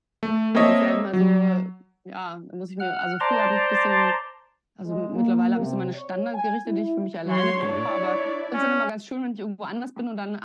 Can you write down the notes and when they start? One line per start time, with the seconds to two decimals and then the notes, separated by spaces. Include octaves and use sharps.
0.23 A3
0.55 A#3 C4 A4 C#5 D#5 E5
1.13 F#3
2.80 F#5 F6
3.20 C5 D5 A5 A#5 C6
4.86 G#3
5.15 A#3
5.58 C3
5.94 C#5
6.34 G#5
6.66 E4
7.27 F#3 C#5 C6
7.62 D4 E4 C#5 D5
8.54 C#4